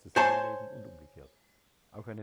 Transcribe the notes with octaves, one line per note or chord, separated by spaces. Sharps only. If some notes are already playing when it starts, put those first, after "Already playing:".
C5 C#5 G#5 A5 C6